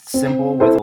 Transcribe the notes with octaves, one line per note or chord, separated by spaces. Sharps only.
C4
E4 A4 C5